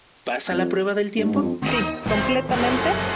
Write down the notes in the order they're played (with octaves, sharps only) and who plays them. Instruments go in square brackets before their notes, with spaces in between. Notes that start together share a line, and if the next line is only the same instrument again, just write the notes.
[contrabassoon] F2
G2
G#2
G2
F2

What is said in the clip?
pasa la prueba del tiempo? Sí, completamente.